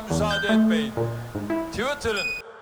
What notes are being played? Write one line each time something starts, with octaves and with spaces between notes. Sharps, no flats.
E2
G6
A3
A#2
G#2
E4
D#7